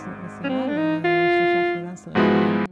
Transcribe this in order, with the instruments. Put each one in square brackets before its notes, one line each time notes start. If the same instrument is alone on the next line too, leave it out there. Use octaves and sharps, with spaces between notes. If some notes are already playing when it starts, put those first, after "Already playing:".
Already playing: [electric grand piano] G#1 G#2
[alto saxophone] C#4
C4
D4
D#4
F4
[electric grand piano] G#2 F3 G#3 B3 E4 [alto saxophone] F#4